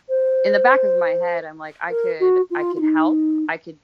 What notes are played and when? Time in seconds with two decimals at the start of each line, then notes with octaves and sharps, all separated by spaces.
0.09 C5
1.89 A#4
2.19 F#4
2.50 F4
2.75 F4
2.80 D#4